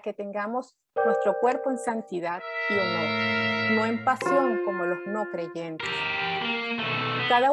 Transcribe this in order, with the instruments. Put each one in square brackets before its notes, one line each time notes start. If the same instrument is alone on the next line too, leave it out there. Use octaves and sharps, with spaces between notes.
[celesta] A#4 C5 D5 G5 D6 G6
[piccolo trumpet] A#4 [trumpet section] E5
[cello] A2 F5
[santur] F4 C5
[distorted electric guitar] G4 A#4
A#3
B1 A3
B3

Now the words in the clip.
que tengamos nuestro cuerpo en santidad y honor, no en pasión como los no creyentes. Cada